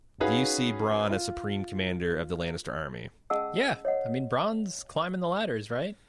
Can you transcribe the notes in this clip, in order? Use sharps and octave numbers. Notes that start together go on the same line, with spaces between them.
C#4 D#4 F#4 G#4 B4 F5
F4
C#4 G#4 D#5 F#5 A5 E6
C#5 D#5 F#5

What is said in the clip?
Do you see Bronn as supreme commander of the Lannister army? Yeah. I mean, Bronn's climbing the ladders, right?